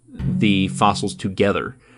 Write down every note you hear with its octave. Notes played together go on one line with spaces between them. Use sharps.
C#3 F#3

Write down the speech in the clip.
the fossils together,